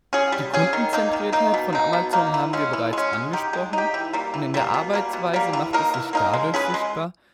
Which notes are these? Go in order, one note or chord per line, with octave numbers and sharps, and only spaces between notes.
C#4 G#4
G3
C#4 G#4
D#3
A#3 D#4
D#3
A#3 D#4
B2
A#3 D#4
B2
A#3 D#4
E3
G#3 C#4
E3
G#3 C#4
G#3
D#4 G4
G#3
D#4 G4
E3
G3 A#3
E3
G3 A#3
B2
G3 A#3
B2
G3 A#3
E3
A#3 D#4 A#4
E3
A#3 D#4 A#4
G#3
C#4 G#4 B4
G#3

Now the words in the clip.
Die Kundenzentriertheit von Amazon haben wir bereits angesprochen und in der Arbeitsweise macht es sich dadurch sichtbar,